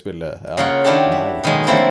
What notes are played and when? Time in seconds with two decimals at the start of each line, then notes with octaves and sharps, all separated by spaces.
0.57 C#3 A#3 F4 A#4 C#5 F#5
0.84 D#3 D4 E4 F#4 G4 A4
1.12 E5
1.44 B2 D#3 F#3 G#3 A#3
1.67 D3 F3 A3 A#3 C4 E4